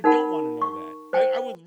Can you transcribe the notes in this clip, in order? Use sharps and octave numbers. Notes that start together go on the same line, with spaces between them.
D#4 A#4 F#5 A5 B5
C#6
C5 G5